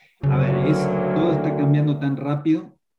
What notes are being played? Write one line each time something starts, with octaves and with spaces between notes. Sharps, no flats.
D2 C#3 F#3 A#3